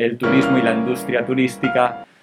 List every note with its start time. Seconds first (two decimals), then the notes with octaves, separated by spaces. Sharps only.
0.23 C#3 E3 G3 A#3 C#4 F6
0.43 F5 F6
1.64 F5 F6